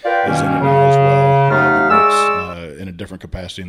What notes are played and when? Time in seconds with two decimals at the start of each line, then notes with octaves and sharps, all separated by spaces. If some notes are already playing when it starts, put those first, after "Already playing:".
0.05 F4 A#4 B4 D5 G5
0.27 F#2 B2 D#3 A#3 C#4
0.61 C#3
1.51 D#2 A3 B3 D#4 F5 F6
1.90 G#3 D5 C#6 E6